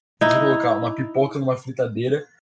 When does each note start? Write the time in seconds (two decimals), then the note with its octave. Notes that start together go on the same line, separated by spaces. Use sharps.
0.21 D#4 E4